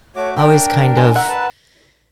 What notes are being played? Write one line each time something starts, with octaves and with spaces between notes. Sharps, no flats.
A3 F#4 C#5 D6
D4 A#4 G5
G#3
E5 F#5 A#5
B4 A5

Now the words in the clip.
always kind of